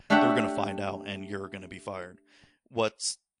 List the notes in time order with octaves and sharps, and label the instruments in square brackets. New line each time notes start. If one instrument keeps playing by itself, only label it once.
[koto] A3 D4 G4 C#5 E5 F#5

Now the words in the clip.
they're going to find out and you're going to be fired. What's